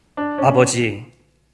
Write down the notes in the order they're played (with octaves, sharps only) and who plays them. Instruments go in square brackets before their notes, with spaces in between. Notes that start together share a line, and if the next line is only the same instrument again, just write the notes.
[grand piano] D4
C#4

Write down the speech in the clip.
아버지,